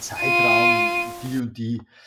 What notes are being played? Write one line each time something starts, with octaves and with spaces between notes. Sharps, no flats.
F4 D#7